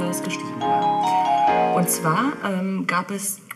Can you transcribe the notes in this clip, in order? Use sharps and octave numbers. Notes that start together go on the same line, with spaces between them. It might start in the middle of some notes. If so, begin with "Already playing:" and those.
Already playing: C#3 F3 G#3 D#4
C#3 F3 G#3 D#4 F5 G#5
G#5 B5
F#5 A#5
F5 G#5
G#5
F3 A#3 C#4 G#4 D#5 F#5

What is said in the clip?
Hearst gestiegen war. Und zwar ähm, gab es